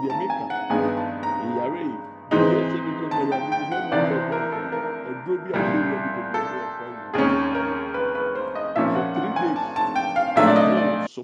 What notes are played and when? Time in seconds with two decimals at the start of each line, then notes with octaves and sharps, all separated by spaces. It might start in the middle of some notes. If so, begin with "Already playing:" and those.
Already playing: A#5
0.10 A5
0.30 G#5
0.50 F#5
0.70 G2 D#3 G#3 B3 D#4 G#5
0.97 A5
1.23 A#5
2.31 G#2 E3 G#3 C4 D#4
3.11 A5
3.32 G5
3.52 G5
3.72 F#5
3.92 C2 C3 E3 D5
4.12 C5
4.32 A#4
4.52 A4
4.72 A#4
5.54 C2 A#2 G3
6.34 A4
7.14 D#2 D#3 G#3 C#4 G#4
7.55 A#4
7.94 B4
8.15 B4
8.35 C5
8.55 D#5
8.76 A#2 F3 A#3 C#4 E5
8.95 F#5
9.16 F#5
9.36 G#5
9.56 A5
9.76 A5
9.96 G5
10.16 F5
10.36 A#2 F#3 A3 D4 E5
10.47 D5
10.56 D#5
10.77 D5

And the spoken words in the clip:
deɛ meka. Meyare meyɛ sɛ mekɔ no awurade sɛ hwɛ no wɔn fa aduro anka no. Aduro bi a bɛwura nipadua bi yɛ poison ɔmo ahyehyɛ ama wo. For three days me ho wɔ so